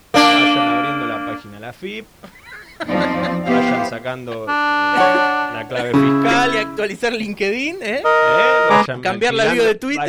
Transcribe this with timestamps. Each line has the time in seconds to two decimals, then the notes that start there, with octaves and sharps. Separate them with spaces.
0.14 A#3 D4
2.85 E2 F3 C4 D#4 D5
3.47 B3 E4 G4 C5 F5
4.49 D4
4.97 C#5 F#5
5.94 C#3 E4
8.05 A#4 D#5
8.70 G#3 G#4 B4 A#5 D6